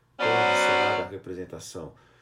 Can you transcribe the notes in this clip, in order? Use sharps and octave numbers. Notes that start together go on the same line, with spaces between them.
F#3 B3 C#4 F#4 C5 D5